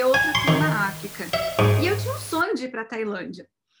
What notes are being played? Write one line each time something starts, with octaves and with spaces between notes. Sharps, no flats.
G#5
C6
D#3
E5
G#2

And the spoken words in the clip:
a outra turma África. E eu tinha um sonho de ir para a Tailândia.